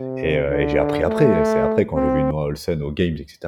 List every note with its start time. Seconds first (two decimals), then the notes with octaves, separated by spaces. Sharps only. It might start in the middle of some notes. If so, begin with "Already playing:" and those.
Already playing: C3
0.50 D3
1.08 A3
1.95 C4